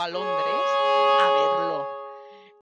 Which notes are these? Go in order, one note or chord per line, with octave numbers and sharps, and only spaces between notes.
G#4 C#5